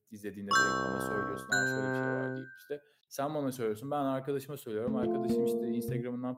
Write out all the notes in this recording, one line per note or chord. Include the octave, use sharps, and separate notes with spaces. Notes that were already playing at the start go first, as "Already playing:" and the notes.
C2 C#6 E6 G6
C3 F#6 G6
A3
F4
A#3
C3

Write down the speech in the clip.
izlediğinde direkt bana söylüyorsun ha şöyle bir şey var deyip işte sen bana söylüyorsun ben arkadaşıma söylüyorum arkadaşım işte Instagram'ından